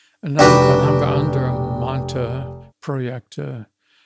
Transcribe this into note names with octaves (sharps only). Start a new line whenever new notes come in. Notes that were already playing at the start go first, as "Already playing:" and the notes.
F1 G3 D4 F#4 B4 G5